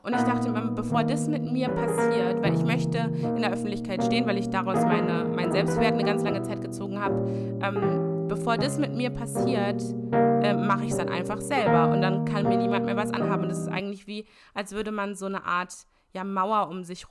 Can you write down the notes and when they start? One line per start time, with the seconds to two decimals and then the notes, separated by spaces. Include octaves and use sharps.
0.12 A#2 A#3 B3 D#4 B4
0.90 D#3 A#3 D#4
1.67 E3 G3 C#4 B4
1.77 A#4
1.88 G#4
1.98 A#3 A#4
2.43 C#3 E3 G#3
3.20 B2 A#3 D#4
3.97 B2 G3 A#3 C#4
4.74 E3 A#3 D#4 G#4
4.83 A#4
4.91 G#3 G#4
5.43 E4
5.51 E3 G#3 B3 D#4 G4
5.68 B4
5.76 A#3 A#4
6.03 G4
6.28 B2 G3 B3 E4
7.06 A#2 G3 C#4
7.76 G#4
7.82 E3 G#3 C#4 G4
8.58 C#3 G#3 C#4 G#4
9.35 B2 G3 A#3
10.12 C#3 G3 A#3 D#4 A#4
10.89 B2 G3 C#4
11.57 G#4
11.66 D#3 A#3 D#4 A#4
12.43 B2 G3 A#3
13.20 E3 G3 B3 D#4 D#5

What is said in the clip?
Und ich dachte immer, bevor das mit mir passiert, weil ich möchte in der Öffentlichkeit stehen, weil ich daraus meine, meinen Selbstwert eine ganz lange Zeit gezogen habe, ähm, bevor das mit mir passiert, äh, mache ich es dann einfach selber. Und dann kann mir niemand mehr was anhaben. Und das ist eigentlich wie, als würde man so eine Art ja, Mauer um sich